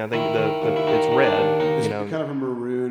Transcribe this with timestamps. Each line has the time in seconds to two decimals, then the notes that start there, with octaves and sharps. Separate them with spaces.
0.13 D#3 E4
0.38 D#3
0.62 D#2
0.76 E4
0.87 D#3 D#4
1.12 D#3
1.23 D4
1.36 D#2
1.60 D#2 D#4